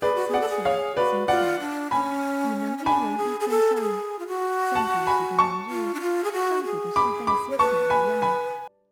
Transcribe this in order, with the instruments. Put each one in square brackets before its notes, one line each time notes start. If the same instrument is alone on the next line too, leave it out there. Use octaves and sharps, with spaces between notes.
[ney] G#4 [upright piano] B4 D5
[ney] F#4
G#4
[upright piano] D5 F#5
[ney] A4
G#4
[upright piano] C#5 F5
[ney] F#4 [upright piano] B4 D5
[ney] F4 [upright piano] D5 F#5
[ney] D4
[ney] C#4 [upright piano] G#5 B5
[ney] C#4
[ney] D4 [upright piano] G#5 B5
[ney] G#4
G#4
A4
A4
G#4
F4
F#4
[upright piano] F#5 A5
G#5 B5
A5 C#6
[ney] F4
D4
F4
G#4
F#4
G#4
[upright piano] B5 D6
B5 D6
[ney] C#5
[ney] B4 [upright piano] A5 C#6
[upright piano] G#5 B5
G#5 B5